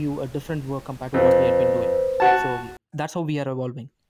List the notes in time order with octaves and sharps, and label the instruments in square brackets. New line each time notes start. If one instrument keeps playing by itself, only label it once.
[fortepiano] F2 [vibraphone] B4 C5
[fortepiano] F#4 A5